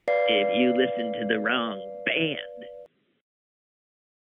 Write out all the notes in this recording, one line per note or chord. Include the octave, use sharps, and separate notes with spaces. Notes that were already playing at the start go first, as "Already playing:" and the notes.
B4 D5 F5 C7